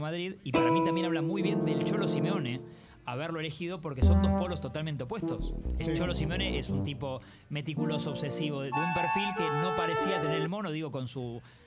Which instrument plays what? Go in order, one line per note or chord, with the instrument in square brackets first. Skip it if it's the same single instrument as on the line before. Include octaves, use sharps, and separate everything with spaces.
[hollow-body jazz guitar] E4 B4
[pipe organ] D#3 F3 A3
[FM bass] E2 [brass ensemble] G3
[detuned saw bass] E3
D#1
B1
E3
C2
B1
G2
[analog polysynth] F3 A#3 D4
[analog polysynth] F#5 G#5 C#6 [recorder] A5
[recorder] A4
[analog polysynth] D4 G4 E5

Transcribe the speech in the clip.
Madrid. Y para mí también habla muy bien del Cholo Simeone haberlo elegido porque son dos polos totalmente opuestos. El Sí. Cholo Simeone es un tipo meticuloso, obsesivo, de, de un perfil que no parecía tener el mono, digo, con su,